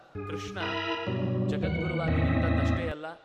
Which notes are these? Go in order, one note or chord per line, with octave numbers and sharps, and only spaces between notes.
G2 G#4
E4 A#4 E5 G#5 A#5 B5
G2 B2 F#3 G3
D#2 D#3 E3 F#5
E2 A2 C4 C#4 D#5 E5